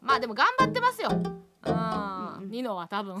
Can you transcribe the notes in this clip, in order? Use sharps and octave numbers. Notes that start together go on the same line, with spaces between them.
A4 F#5 G#5
A2 D#3 G#3 D#4 G#5 A5
A#1 F3 G3 G#3 G4 F#5
G4
B1 F2 D#3 F#3 A#3
F#2 F#4